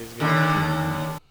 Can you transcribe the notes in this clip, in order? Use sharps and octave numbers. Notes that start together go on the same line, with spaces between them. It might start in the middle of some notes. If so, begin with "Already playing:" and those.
D#2 D3